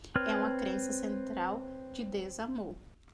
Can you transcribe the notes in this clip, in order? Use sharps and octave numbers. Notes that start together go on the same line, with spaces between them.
C4 B4 C#5 F6